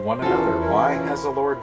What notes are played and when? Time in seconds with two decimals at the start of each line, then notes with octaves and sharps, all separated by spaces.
0.22 E2 G2 E3 C#4 F4 F#4 A4
0.59 C#4 E4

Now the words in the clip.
one another, Why has the Lord